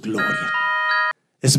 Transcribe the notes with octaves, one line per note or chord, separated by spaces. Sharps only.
D#5 F6 G#6
B5
F6 G#6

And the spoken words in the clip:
gloria. Es